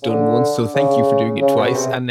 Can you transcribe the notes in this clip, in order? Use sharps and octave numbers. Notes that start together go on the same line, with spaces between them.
C#3
D3
C#3
C#3
B2
C3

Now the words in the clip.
done once, so thank you for doing it twice. And